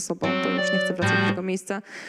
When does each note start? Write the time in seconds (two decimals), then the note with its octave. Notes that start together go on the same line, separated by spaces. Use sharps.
0.23 F#3 C4
0.57 D5
1.02 A2 F3 G3 F#4 G6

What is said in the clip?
sobą, to już nie chcę wracać do tego miejsca,